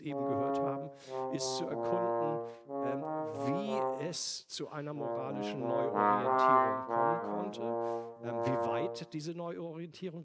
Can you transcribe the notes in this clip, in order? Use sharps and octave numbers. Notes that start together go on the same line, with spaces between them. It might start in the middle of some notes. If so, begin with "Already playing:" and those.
C#3
C3
C3
A#2
C#3
D#3
C#3
C3
A#2
G#2
A#2
G#2
C3
A#2
G#2
A#2
A#2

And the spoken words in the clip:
eben gehört haben, ist zu erkunden, ähm, wie es zu einer moralischen Neuorientierung kommen konnte, ähm, wie weit diese Neuorientierung